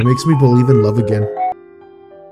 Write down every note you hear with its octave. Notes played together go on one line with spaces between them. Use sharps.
C#6
F4
A5
A#4
G#4
C5
F5
E5
F#5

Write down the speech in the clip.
It makes me believe in love again.